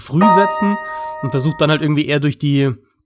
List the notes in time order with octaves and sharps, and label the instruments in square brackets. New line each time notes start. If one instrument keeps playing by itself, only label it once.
[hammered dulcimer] D#5 A#5